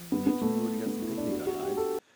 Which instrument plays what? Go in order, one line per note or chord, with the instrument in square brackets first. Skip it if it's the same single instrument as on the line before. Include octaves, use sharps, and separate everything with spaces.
[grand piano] B3
B3
A3
B3
E4
D4
F#4
F#4
G4
A4